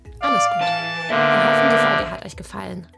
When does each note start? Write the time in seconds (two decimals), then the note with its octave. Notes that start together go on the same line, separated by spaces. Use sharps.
0.22 D5 F5
0.61 E3 A5
1.10 D3 A#3 B3 C5 E5